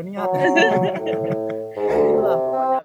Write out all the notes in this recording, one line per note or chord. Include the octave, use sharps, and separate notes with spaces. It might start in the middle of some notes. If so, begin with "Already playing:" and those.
F#3
A2
G#2
D2
C3
C4